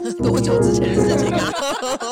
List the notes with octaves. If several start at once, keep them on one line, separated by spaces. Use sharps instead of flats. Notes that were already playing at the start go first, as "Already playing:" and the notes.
Already playing: F4
C2 A#2
A#4
C2 A#2 G#4
C2 A#2 G#4
D5
C5
D#3 D#5